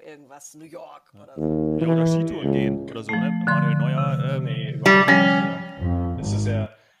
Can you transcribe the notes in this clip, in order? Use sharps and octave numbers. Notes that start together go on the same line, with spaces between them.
D#2
E3
C#2
F3 A3
D3 F3 C6
C3
G3
F3 G3 C#4
F2
G#1